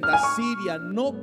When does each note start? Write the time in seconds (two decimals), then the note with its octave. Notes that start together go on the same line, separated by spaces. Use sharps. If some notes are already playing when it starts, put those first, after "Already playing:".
0.03 F6
0.13 G#5
0.23 C#6